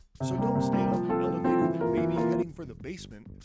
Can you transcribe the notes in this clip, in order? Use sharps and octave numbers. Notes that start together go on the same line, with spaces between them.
C3
G3 A#3
C3
G3 A#3
F3
C4 F4 A4
F3
C4 F4 A4
E3
A#3 F4 A#4
E3
A#3 F4 A#4